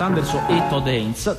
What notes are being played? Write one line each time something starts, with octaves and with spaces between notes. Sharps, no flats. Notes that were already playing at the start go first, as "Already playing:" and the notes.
Already playing: D2 F#5
D3 F#3
D2 G#5
A5
G#5
D3 F#3 A5
F5 G#5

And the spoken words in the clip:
Anderson e Todd Haynes.